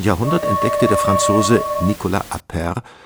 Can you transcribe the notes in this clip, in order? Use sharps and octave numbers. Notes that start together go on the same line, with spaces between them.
D5 D#5 C#6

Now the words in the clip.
Jahrhundert entdeckte der Franzose Nicolas Appert,